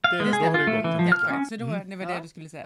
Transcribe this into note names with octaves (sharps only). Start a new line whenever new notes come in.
F5
G#3
G#4
F4
A3
E3
F3
F6
C#4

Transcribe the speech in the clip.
Det, Det då har det ju gått Mm, en Helt vecka. rätt, så då, det var det du skulle säga.